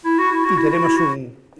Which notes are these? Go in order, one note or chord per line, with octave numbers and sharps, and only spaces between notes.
E4
F#4
E4
F#4
E4
F#4
E4
F#4